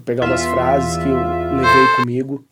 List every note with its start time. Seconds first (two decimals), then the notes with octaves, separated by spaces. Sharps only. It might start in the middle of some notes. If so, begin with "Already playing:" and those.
0.22 E2 F4 E5
1.63 A4 C5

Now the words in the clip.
pegar umas frases que eu levei comigo.